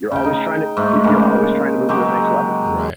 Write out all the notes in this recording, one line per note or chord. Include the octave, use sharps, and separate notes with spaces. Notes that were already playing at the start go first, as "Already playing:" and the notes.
C#3 G5
D#4
G#2 A3
C#3 G#3 A#3
F#3 G#3 G4